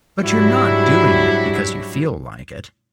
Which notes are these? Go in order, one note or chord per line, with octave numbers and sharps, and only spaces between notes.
G#2 F#3 G3 D4 E4 F#4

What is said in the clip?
But you're not doing it because you feel like it.